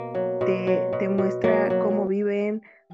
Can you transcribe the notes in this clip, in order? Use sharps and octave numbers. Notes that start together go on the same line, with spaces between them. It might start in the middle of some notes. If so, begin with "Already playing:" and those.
Already playing: B2 A#3
F#3
B2
F#3
B2
B2
F#3 A#3
F#3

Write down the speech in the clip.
te, muestra cómo viven,